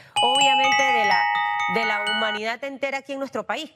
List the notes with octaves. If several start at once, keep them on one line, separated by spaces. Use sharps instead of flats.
G#5 F#7
F#7
G#5 E7
D#6 C#7
B6
C#7
G#5
B6
A#5 A#6
D#6 A#6
D#6 C#7
F#6 C#7
F#6 F#7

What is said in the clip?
obviamente, de la de la humanidad entera aquí en nuestro país.